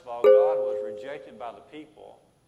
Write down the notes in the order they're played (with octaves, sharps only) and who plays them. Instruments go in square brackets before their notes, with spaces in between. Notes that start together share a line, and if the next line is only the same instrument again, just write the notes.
[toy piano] G#4 C5